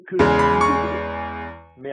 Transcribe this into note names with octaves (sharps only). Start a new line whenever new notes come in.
E2 C#3 G#3
B5
C#6